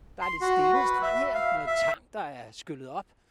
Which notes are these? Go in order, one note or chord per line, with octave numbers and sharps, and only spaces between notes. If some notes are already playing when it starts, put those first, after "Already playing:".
C6
F#4
B4
E5
F5
E5